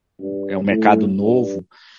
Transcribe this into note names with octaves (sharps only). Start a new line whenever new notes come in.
G2
A2
G2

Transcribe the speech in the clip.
É um mercado novo,